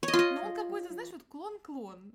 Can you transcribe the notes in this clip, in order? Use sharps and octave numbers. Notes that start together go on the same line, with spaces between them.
C#5
D#5
F4
D#5